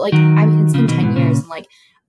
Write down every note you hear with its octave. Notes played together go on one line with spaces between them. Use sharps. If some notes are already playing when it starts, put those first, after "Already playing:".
D#3 F#3
C#3 F3
B2 D#3
G#2 B2
A#2 C#3